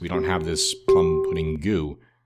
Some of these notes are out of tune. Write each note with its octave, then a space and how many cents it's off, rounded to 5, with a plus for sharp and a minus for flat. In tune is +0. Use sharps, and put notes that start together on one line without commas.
G4 -35
G4 -25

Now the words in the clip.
We don't have this plum pudding goo.